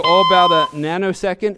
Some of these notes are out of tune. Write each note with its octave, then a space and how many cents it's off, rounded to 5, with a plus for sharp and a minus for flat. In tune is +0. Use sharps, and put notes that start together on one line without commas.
C6 -25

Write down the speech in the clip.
all about a nanosecond,